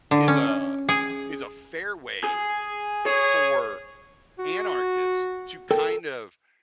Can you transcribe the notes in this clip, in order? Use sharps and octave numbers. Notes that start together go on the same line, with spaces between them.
D3
C#4
G#4
G#4
G#4 C#5
F#4
A4 A#4 G5